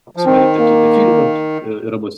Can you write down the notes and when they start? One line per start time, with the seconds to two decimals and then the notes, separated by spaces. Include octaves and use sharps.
0.16 F3
0.26 D#3 C4
0.60 A#3